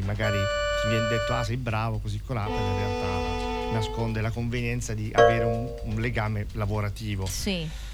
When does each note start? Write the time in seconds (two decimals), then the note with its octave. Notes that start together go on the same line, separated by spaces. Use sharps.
0.22 D5 F#6
2.47 B3 A4 B4
5.18 A#4 C5 D5 F5 C#6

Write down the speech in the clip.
magari ti viene detto ah sei bravo così colà, però in realtà eh, nasconde la convenienza di avere un, un legame lavorativo. Sì.